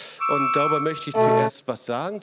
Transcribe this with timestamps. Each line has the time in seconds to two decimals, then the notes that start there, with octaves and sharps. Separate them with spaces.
0.21 C#6 D6 E6
1.15 B2 A3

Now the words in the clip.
und darüber möchte ich zuerst was sagen.